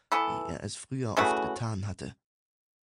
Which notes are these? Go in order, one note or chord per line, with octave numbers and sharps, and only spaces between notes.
E3 B3 A4
C#3 E3 A3 F#4